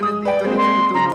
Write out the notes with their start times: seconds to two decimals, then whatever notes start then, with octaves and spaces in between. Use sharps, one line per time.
0.01 G#3 D#6
0.25 B4 D5 G5
0.45 G#3 A#3 C4 C5
0.57 C6
0.94 C#3 A#5